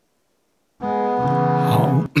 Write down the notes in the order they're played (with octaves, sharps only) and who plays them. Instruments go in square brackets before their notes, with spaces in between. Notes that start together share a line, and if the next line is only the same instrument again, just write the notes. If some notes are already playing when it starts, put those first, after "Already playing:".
[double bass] G#3 [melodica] B3
[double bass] C#3 E3